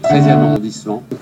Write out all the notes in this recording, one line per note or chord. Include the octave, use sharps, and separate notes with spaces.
E5
D3 A3 F#5
F#5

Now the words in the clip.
13e arrondissement,